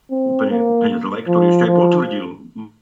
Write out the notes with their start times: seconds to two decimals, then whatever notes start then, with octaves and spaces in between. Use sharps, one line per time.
0.11 C4
0.51 A#3
1.28 F3
1.67 F3